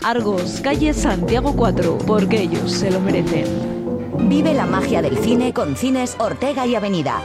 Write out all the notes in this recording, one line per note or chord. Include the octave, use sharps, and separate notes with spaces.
A1
A2 F3
A#1 A4
A2 F3
B1 A#4
F#3
B2
G#1 B4
F#2 D#3 F#3
A#1
A#2 F#3
F1
F2 C3 E3
A#1 C5
A#2 F3
G1 B4
F#2 D#3 F#3
B4
F#1 C5
E2 C#3
A1 G4
G#4
A2 F3 A4
A#4